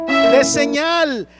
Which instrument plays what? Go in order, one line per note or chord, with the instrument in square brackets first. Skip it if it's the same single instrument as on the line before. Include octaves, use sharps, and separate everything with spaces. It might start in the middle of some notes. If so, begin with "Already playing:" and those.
Already playing: [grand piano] E4
[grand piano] C#4 [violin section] E5
[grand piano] A#3
E4
A#3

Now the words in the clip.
De señal.